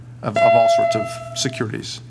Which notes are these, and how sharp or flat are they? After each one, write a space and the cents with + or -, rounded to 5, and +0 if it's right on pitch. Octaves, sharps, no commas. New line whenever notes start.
E5 +45
E5 -5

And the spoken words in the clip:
of, of all sorts of securities.